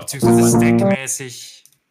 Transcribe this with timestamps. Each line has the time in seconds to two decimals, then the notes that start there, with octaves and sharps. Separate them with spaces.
0.22 A#2 F3 A#3
0.52 A#2 F3 A#3
0.81 G3